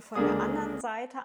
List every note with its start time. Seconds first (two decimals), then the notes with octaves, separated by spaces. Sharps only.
0.15 C#2 D3 A#3 D4 G#4 D#6